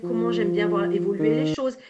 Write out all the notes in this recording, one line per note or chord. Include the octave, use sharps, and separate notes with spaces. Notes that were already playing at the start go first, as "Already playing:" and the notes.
F3
D#3